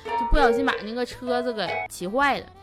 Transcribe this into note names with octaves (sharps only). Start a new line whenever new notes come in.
A4 B4 D5 A#5
A#4 C#5 G5
B4 C5 D5
E5
B4 E5 F#5 G#5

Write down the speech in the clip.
就不小心把那个车子给骑坏了。